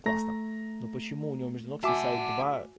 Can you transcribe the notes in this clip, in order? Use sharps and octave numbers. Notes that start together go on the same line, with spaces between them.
A3 A#5 A#6
F#4 E5 F#5 G#5 A5 D6